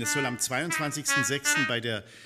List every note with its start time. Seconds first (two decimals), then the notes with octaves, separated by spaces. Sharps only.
0.03 D4
0.70 E4
0.74 D#4
1.09 C#4
1.45 D4
1.54 D#4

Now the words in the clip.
Es soll am 22.06. bei der